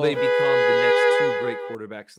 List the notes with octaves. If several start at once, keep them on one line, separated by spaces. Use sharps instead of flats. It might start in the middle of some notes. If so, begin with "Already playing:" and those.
G#4 B4